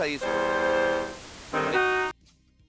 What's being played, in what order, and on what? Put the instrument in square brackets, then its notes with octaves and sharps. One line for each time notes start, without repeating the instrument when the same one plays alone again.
[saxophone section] E2 G3 C5
G2 D3 D#3 C4 D#4
D#4 F#4